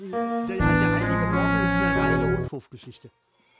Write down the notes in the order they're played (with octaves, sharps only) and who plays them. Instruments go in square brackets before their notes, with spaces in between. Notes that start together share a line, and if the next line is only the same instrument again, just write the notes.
[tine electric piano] A#3
[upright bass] A1 B3 [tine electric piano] E3 [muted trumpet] D4
[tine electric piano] F3 [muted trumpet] G#3
[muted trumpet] C#4
[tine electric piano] E2 B2